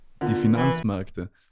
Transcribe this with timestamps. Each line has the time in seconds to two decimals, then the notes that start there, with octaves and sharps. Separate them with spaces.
0.21 D3 B3 F4 A#4
0.55 E3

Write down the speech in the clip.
die Finanzmärkte,